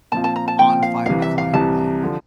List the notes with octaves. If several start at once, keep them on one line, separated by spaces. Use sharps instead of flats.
A#2 F3 C4 F4 A5
A5
A#5
A5
A#2 F3 C4 F4 G5
F5
C2 C3 E3 F5
E5
F5
C2 C3 E3 A5
D3 F3